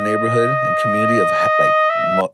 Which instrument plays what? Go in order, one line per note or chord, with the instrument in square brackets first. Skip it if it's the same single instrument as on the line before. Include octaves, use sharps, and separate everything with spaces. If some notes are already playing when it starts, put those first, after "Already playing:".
Already playing: [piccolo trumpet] D#5
E5